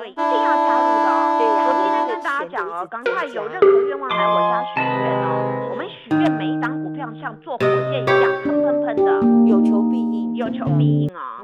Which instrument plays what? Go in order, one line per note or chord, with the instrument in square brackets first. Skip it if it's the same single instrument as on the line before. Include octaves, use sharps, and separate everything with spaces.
[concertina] D4 E4
[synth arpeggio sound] A#4
G4
[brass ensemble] F3 D#5 G#5 [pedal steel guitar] C6 D6
[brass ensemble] C3 D#3 G#3 [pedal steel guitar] B4 D#5 A5
[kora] D#3
C3 D#5
E4 G4 C#5
[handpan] D4
G4
A#3
D#4
C4
D3